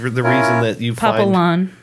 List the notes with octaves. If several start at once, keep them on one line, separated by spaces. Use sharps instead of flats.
C#4 E4 F4 A#4 C#5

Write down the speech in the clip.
the reason that you Papa find Lon.